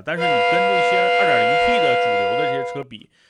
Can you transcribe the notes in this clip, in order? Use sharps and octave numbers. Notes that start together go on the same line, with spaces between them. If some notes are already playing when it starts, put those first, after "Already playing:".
B4 F5